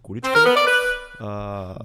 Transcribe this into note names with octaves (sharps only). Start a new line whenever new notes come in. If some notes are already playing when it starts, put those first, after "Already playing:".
C4
A#4
B3
D5
B4